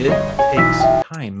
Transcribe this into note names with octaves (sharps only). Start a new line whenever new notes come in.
G1 C#5 D#5
C#5 G#5
B1 E3 E6 B6
E5 G5